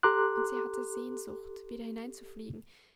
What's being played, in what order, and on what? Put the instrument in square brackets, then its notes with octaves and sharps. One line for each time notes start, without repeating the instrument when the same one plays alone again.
[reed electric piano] G4 A4 A#5 C6 D6 F#6